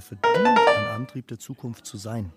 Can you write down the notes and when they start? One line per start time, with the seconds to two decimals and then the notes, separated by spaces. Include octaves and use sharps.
0.24 A#4
0.34 B4
0.45 A5
0.56 A#4
0.67 D5